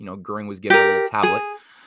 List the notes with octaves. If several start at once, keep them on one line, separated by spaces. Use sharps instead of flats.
G4 A#4
G#4